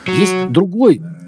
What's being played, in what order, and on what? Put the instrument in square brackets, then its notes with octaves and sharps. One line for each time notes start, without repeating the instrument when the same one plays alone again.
[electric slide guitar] F#3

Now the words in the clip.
Есть другой